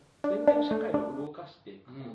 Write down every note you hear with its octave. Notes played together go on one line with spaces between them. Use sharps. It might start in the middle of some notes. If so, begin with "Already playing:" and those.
D4
D4
A3
D4